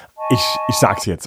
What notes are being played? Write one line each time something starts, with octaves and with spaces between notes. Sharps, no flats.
D#5 G#5 A5 C#6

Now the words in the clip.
Ich, ich sag's jetzt.